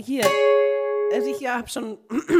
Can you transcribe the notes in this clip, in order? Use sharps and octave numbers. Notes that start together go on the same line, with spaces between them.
G#4 C#5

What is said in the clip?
hier. Also ich habe schon